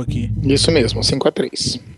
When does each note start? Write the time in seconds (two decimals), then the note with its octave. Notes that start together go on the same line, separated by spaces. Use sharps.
0.07 A#1 G#2 D3
0.37 D#3
0.67 D#3